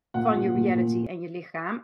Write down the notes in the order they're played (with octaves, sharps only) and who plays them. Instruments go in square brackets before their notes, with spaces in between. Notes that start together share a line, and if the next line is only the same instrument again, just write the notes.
[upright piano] A#2 F#5
A#2
A#2
A#2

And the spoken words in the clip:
van je reality en je lichaam.